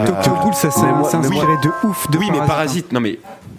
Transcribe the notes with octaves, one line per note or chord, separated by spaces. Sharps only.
C#4
F3
D#5
A#5
C5
E5
G#4